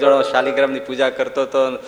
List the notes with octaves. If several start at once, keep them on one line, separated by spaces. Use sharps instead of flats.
A4 C#5 F5 A5 E6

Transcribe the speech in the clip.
જણો શાલિગ્રામની પૂજા કરતો હતો,